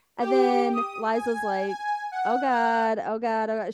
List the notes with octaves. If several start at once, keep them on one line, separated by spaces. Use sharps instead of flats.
G4
D#6
G#5
G#5
F#5
F#5